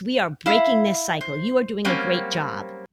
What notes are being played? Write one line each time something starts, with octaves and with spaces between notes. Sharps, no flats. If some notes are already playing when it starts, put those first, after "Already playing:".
E4 F5
C5
F#3 G3 A#3 C4 C#4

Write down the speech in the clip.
We are breaking this cycle. You are doing a great job.